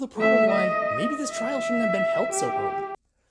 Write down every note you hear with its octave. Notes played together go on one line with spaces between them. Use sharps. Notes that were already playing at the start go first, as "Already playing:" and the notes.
A3 E5
D#5
E5
G4